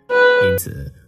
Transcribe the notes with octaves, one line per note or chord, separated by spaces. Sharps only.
B4